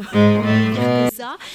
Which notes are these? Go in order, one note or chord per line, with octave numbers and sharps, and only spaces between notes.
G#2 G#3
A2 A3
B2 B3